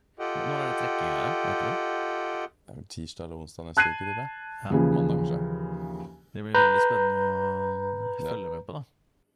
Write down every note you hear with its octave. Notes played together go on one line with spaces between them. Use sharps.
F4 G4 A4 D#5 F#5 G5
A5 F#6 G#6 C7 D#7
D#2 C#3 E3 F3
B4 A#5 G6